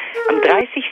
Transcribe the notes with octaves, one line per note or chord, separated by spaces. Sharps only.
A#4
A4
G#4
G4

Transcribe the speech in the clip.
am 30.